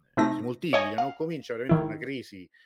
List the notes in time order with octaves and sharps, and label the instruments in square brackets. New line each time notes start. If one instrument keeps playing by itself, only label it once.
[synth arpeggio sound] C3 A3 D#4 A#6
C#5 D#5 G#5
F5
D#3 E4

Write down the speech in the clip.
si moltiplicano, comincia veramente una crisi,